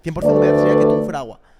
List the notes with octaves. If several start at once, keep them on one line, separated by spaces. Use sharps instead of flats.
D2 A3 B4 D5